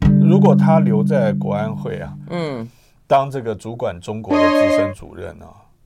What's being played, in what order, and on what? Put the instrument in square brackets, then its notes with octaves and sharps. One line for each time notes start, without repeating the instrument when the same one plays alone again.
[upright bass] D3 G3
[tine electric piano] D4 [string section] C#5 D#5 C6